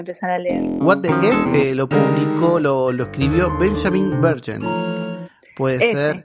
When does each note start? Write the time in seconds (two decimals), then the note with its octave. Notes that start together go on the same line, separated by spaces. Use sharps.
0.48 F1
0.80 C#3
1.09 F#2 D#3 F3
1.32 E1 G#3 A4
1.45 E2 C3
1.91 D3 D#3 G3 G#3 D#4 A#4
2.88 A#6
3.01 G1
3.21 D#2
3.33 A4
3.49 C6
3.75 D4
3.91 G6
4.11 C3
4.62 E3 F3 A3 D#4 F4 C#5 A#5 F6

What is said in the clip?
empezar a leer. What the F eh, lo publicó, lo, lo escribió Benjamin Virgin. Puede ser.